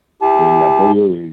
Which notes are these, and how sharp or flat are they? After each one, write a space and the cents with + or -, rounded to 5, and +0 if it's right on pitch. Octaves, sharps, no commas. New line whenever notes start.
E4 +0 G4 +15 A5 -30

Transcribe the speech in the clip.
el apoyo